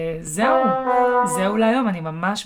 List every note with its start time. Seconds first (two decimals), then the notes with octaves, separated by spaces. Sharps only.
0.42 C4
0.85 B3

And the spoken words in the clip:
זהו. זהו להיום, אני ממש